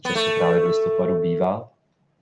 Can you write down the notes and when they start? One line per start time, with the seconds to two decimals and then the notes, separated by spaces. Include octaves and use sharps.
0.05 B3
0.15 A3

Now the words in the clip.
často právě v listopadu bývá.